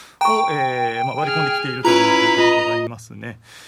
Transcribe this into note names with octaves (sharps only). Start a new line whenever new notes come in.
G5 A#5 C#6
G#4 F6
C#4 E4 F4 B4 A#5
F4 D#5